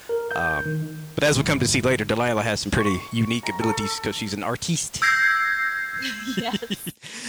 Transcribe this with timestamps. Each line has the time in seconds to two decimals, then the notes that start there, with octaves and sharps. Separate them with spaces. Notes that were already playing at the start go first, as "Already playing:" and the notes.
0.09 A#4
0.31 G6
0.66 D#3
1.36 G1 A2 E3
2.79 C#6
3.43 A#5
3.61 A4
5.02 E6 G6 G#6 A#6 C7